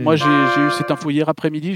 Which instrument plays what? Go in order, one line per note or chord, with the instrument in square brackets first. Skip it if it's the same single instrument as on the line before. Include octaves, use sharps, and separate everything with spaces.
[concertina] F4 C5 D5